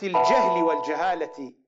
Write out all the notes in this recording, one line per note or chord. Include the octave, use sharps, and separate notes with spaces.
B4 E5 F#5 A5 B5